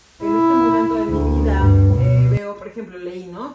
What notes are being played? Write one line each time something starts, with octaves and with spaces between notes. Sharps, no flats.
E4
D2
G2
B2